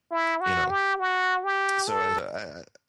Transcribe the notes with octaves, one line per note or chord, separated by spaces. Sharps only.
E4
F#4
G4
F#4
G4
A4